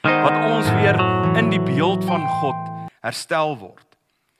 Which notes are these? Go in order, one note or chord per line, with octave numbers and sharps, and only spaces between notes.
D#3 G#3 B3 D#4 C5 D#5
F#2 A2 A4
F#3
E3 A3
G5 C6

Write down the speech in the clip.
Wat ons weer in die beeld van God herstel word.